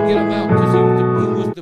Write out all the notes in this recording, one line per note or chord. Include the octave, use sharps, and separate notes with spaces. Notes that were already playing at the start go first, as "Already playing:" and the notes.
Already playing: A2 E3 G#3 E4 G#4
E4 G#4
B2 F#3 A4
F#4 A4
A2 G#3